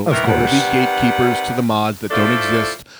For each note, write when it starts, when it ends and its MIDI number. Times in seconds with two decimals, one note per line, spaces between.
0.11 0.24 51
0.11 0.24 52
0.11 0.24 70
0.26 1.57 48
0.26 1.57 51
0.26 1.57 55
0.26 1.57 71
0.26 1.57 78
2.09 2.70 53
2.09 2.70 57
2.09 2.70 62
2.09 2.70 64
2.09 2.70 69
2.09 2.70 74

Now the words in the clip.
will, Of there will be gatekeepers to the mods that don't exist